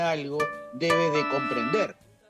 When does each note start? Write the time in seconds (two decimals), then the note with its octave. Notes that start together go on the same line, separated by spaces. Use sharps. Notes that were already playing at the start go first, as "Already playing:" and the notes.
0.40 D5
0.90 D5 B5
1.15 D4 E5 E6